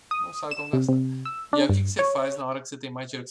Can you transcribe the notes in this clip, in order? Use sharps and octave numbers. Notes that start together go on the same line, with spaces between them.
D#6
E7
C3
C3
E6
D4
G2
C#5